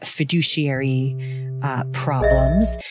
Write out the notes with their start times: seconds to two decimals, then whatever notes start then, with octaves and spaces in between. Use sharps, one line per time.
0.76 C3
2.21 A#1 G#4 D#5 E5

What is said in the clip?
fiduciary uh, problems.